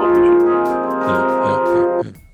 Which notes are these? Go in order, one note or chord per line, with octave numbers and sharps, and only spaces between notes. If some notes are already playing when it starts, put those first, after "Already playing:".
Already playing: G#2 A#3 D#4 F4 G#4 A#4
F3
A#3
C4 G#4
C3
C4
G#3 A#4
C3
G#3
F3
F3